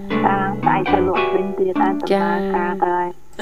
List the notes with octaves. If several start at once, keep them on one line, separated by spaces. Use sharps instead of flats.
C2 A#2 G#3 A3 D4 B4
D#3 F3 B3
F2 D4 B4 F#5 G5
F#4 G4 B4 D5 E5 G#5
A3 D4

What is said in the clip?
តាស្អែកទៅលក់វិញទៀតដែរដំណើរការទៅហើយ